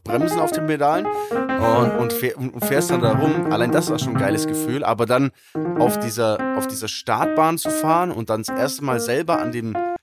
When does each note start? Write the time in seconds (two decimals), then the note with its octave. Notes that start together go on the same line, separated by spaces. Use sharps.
0.09 F4
0.21 D#4
0.31 G#4
0.41 F4
0.52 D#4
0.93 D#4
1.05 G#4
1.15 G#4
1.31 A#3
1.35 C4
1.49 C4
1.63 C4
1.74 A#3
1.84 G#3
1.95 A#3
2.62 G#3
2.75 F3
2.89 F3
3.03 C3
3.14 C3
3.25 D#3
3.34 F3
3.45 D#3
3.59 F3
3.69 D#3
3.73 F3
3.87 D#3
4.01 C3
4.15 C3
4.29 D#3
5.55 D#3
5.65 F3
5.76 D#3
5.86 G#3
6.39 C4
7.23 D#4
7.65 D#4
8.48 C4
8.90 A#3
9.32 D#4
9.75 F4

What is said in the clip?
Bremsen auf den Pedalen und und, fähr, und fährst dann da rum. Allein das war schon ein geiles Gefühl, aber dann auf dieser auf dieser Startbahn zu fahren und dann das erste Mal selber an dem